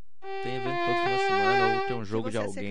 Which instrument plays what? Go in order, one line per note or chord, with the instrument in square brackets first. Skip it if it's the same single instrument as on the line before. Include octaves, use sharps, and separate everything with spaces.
[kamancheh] G4
F4
G4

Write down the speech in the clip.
Tem evento todo final de semana ou tem um jogo você de alguém.